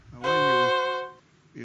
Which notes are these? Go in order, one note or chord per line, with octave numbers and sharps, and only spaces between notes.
F#4 C5